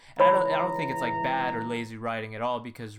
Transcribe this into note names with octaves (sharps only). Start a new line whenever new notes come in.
C#2 E3 C#5 A#5 B5